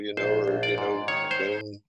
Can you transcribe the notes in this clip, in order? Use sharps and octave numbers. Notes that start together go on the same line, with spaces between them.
A#1 C5
A#1
D5
G#2
D#3 C#5
C5